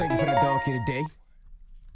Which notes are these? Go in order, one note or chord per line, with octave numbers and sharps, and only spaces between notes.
G#5
E4
C#5
F5
A#5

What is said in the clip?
thank you for that donkey today.